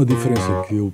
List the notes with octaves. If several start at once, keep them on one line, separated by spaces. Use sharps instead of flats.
A#2
F#2